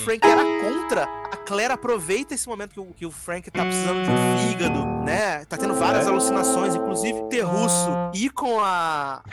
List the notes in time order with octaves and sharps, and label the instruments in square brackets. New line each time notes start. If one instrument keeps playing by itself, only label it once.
[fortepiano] E4 G#4 G#5 A#5
[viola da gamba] F#3
[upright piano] B2
D#1 D#7
[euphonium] A2 [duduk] C4
[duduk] F3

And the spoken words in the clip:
Frank era contra, a Claire aproveita esse momento que o, que o Frank tá precisando de um fígado, né? Tá tendo várias É. alucinações, inclusive ter russo e com a.